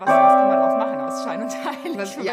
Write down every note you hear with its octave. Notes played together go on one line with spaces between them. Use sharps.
C4 C#5 D5 E5